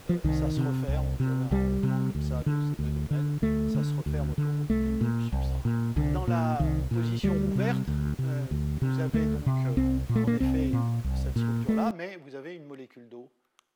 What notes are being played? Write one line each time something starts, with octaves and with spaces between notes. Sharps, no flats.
F3
C2 D#3
C3
C2
C3
C2 G3
C3
D2
D3
D2
D3
D2 A3
D3
D2
D3
C2 A3
A#2
C2
A#2
C2 D3
A#2
C2 D#3
A#2
D2 G3
C3
D2
C3
D2
C3
D2 A3
C3
C2 C4
A#2
A3
A#3
C2 C4
A#2
C2
A#2
A3